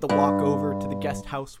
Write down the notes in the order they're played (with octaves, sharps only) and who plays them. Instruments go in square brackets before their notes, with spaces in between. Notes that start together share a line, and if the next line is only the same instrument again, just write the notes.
[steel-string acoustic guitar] G2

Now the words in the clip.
the walk over to the guest house